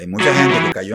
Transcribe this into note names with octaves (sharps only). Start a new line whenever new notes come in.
F#3
F#3
E3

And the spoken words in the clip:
hay mucha gente que cayó